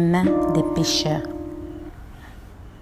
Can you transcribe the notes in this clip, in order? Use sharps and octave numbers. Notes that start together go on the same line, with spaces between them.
D4 D#4 F4 D5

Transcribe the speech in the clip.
mains des pécheurs.